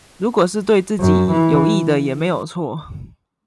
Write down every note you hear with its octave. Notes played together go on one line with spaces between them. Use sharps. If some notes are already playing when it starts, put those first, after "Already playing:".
F#2
E3